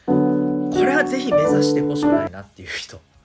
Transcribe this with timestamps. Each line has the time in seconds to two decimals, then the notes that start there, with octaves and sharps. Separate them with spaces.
0.08 D3 F#3 B3
0.75 F#4
1.31 D5
1.44 D3 A3 B4
2.03 D4
2.12 E4